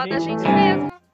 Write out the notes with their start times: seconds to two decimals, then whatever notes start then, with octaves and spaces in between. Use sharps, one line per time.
0.10 E3
0.29 A3
0.45 G2 C3 E3
0.63 D3